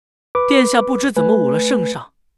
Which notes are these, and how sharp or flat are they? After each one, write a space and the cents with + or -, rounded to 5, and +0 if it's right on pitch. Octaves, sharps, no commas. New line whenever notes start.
B4 +0 B5 +0 D6 +0
A3 +0 B4 +0 G#5 +0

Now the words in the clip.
：“殿下不知怎么忤了圣上，